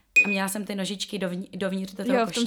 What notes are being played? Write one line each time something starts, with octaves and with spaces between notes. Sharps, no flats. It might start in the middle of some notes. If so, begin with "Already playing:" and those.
D#7